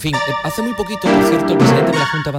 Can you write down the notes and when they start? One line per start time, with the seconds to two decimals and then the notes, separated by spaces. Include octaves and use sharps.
0.13 D5 A#5 A6
1.05 G3 A#3 D4 E4 G4
1.60 C3 E3 F#3 A3 A#3
1.93 A#5 C#6 F6 F#6 G#6 A6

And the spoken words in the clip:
fin, eh, hace muy poquito, por cierto, el presidente de la Junta de